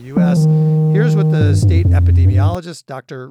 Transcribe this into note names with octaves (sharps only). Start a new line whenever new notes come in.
F3
D#3
G2
G2
F2
F2
G2